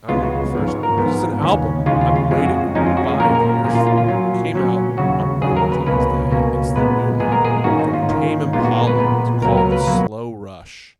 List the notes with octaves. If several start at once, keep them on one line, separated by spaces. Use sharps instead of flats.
C#2 C#3 G#3 B3 F4
F#4
G#2 F3 B3
C#5
A#4
G#2 F3 B3
D#2 C#3 G#3 C#4
D#2 C#3 G#3 C#4 F4
F4
F4
F2 F3 G#3 C#4 F4
F#4
F2 F3 G#3 C#4 D#4
F4
F#4
G#4
A#2 F3 A#3 C#4 A#4
A#4
A#4
A#2 F3 A#3 C#4 G#4
F4
F4
F4
A#2 F#3 C#4
A#2 F#3 C#4
D#2 C#3 F#3 F#4
D#2 C#3 F#3 G#4
A#4
B4
C#2 B2 A#3 C#4 B4
C#2 B2 A#3 C#4
A#2 G#3 B3 B4
A#2 G#3 B3 G#4
A#4
G#4
G#2 D#3 A#3 C#4 F#4
D#4
F4
G#2 D#3 A#3 C#4
A#2 G#3 B3 F4
F#4
A#4
B4
A#2 G#3 B3
C#2 B2 F#3 A#3 A#4
B4
A#4
B4
B2 F#3 A#3